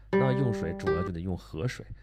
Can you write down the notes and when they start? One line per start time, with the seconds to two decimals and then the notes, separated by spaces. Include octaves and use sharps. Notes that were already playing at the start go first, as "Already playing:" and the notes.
0.13 G3
0.87 G4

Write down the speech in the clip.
那用水主要就得用河水，